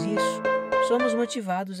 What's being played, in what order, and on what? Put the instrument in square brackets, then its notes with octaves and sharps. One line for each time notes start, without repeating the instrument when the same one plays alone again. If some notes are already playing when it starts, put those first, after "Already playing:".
Already playing: [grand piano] E3 A3 E4
C5
C5
C5
D5